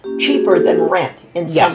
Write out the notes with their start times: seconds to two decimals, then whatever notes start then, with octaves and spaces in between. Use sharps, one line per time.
0.04 A#3 C#4 F4 G4
0.27 F#4 G#4
0.51 A#3 D#4 F#4 G4 A4